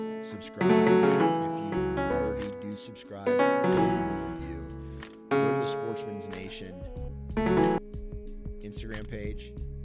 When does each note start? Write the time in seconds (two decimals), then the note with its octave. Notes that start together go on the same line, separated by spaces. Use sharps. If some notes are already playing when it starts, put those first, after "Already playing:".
Already playing: A3
0.61 F#3
0.69 A3
0.87 F#3
1.03 C#3
1.20 E3
1.72 F#3
1.97 C#4
2.10 B3
3.27 B3
3.39 C#4
3.64 F#3
3.77 E3
5.31 C#3
7.37 A3
7.46 F#3
7.57 E3